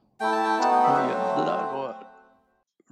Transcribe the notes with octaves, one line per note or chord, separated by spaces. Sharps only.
A3 E4 G5
A5
G5
B3 D#4 F#4 A5
G5
E5
F#3 A3 C4 C5
A3 C4 F#4